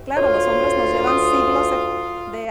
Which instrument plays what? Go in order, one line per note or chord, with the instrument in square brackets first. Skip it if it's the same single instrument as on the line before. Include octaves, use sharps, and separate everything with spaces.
[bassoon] D2 [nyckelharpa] F4 F5 [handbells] C#5
[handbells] D#6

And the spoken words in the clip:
claro, los hombres nos llevan siglos de de